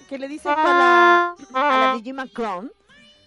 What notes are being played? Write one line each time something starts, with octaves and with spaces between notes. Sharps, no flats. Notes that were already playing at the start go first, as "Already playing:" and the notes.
D4
D#4
F4
C4
D4
C4